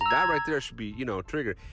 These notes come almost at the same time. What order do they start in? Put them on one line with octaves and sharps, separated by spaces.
A#5 E6 G#6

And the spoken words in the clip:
That right there should be, you know, triggered.